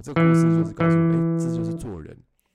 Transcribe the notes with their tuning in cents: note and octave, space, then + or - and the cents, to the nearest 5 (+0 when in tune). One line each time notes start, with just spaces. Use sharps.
E3 +5
E3 +10